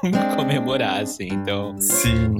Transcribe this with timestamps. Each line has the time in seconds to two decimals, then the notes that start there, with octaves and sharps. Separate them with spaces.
0.13 G#3 C4 D4
1.30 G2
1.90 F4 C5 C#5